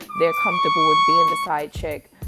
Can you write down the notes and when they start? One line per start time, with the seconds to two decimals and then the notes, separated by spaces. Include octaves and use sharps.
0.10 D6
0.52 C#6